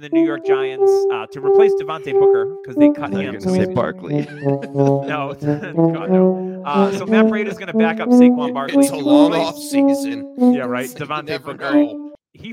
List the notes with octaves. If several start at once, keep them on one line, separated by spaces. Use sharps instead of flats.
E4
G4
G4
G4
G4
D4
G3
F#3
D3
C#3
C#3
D3
E3
F#3
G3
A3
A3
B3
C#4
D4
C#4
B3
D4